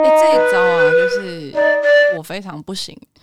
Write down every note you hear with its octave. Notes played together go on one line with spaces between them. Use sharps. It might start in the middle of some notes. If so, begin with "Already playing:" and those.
Already playing: D#4
B4
D#4 D5
D5